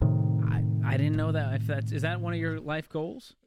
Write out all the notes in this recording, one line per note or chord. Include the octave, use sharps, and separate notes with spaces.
A2 C3 D#3